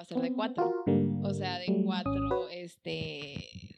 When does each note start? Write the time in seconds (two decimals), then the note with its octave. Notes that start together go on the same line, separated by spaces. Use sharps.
0.15 B3 C4
0.58 F4 F#4 A#4
0.86 G#2 D3 G3 A#3
1.67 F#3 G3 A3
2.06 G#1 C#4 D#6
2.31 F#4 B4 C#5